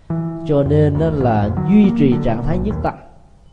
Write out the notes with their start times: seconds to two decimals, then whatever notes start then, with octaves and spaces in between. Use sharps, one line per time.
0.10 E3
0.66 F#2
0.95 D2
1.20 A1
1.42 F#2
1.57 F#3
1.84 A#3
2.12 D3
2.28 A#2
2.53 B1
2.70 D#2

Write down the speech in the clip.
Cho nên nó là duy trì trạng thái nhất tâm